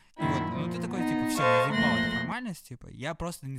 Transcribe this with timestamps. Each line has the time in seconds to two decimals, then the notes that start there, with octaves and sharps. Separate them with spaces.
0.17 F#2 A#2 D#3 E4
0.46 A#2 F3
0.91 B3 D#4
1.36 A4 C5 D#5 F5 A5 C#6
1.70 F2 A3 A#3 C6 F#6 A#6